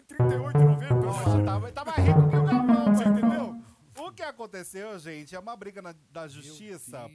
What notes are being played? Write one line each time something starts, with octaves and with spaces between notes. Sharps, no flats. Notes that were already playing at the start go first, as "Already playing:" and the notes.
B2
D3
B2
G#2
F#2
D#3
D3
D3
B3
A#3
G#3
G#3
A#3